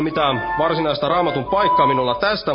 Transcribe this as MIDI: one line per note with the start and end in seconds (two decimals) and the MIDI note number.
0.11 0.26 85
0.30 0.79 65
0.30 0.79 81
1.04 1.37 72
1.04 1.37 77
1.45 2.13 83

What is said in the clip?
mitään varsinaista raamatun paikkaa minulla tästä,